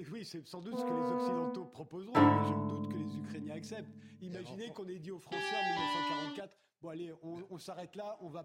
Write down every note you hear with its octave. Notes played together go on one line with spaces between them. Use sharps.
A#3 B3
G#2 D3 A3 E4
G4 G#5
D4 B5